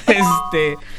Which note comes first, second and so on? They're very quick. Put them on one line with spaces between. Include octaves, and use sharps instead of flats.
F#5 B5 D#6 C#6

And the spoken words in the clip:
este,